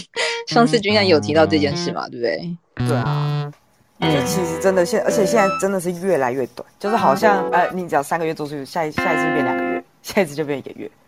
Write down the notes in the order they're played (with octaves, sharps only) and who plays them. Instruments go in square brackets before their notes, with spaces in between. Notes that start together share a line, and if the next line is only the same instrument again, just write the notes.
[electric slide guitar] A#4
D#3
G#2
G2
F3
[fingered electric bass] B2
D3
[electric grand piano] F2 G4 A#5 [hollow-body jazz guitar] B3 F#5
[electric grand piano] E2 E3 C4 [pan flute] D5
[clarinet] E6
[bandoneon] F#4 G5 E6
[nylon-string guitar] G3
[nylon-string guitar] F#3 A4 B4 [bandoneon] C#4 E4
[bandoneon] E5 F#5 D#6
[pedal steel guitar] C4 F4 C5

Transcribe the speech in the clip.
上次君安有提到这件事嘛，对不对？对啊。嗯。这其实真的现，而且现在真的是越来越短，就是好像呃，你只要三个月做出去，下一下一次就变两个月，下一次就变一个月，